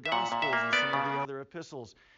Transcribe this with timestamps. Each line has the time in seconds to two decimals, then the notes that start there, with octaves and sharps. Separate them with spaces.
0.05 E5
0.12 A#2 F#5
0.32 A#2
0.42 E5
0.53 A#3
0.73 B3 D5
0.93 C#3